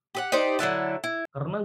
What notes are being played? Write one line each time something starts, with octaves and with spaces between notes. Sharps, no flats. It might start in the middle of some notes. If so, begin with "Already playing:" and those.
G4 G#4 F#5
D#4 G4 C5 D5
D3 F#3 E4 A5
E4